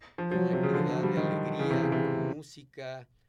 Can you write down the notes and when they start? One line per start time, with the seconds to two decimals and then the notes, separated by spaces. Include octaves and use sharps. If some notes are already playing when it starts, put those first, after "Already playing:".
0.18 F3
0.31 F3 F#3
0.53 C3
0.63 C#3
0.74 D3 F3
0.89 F#3
1.03 G3
1.17 D#3
1.59 C#3 E3
1.70 C3
1.81 C#3
1.92 C3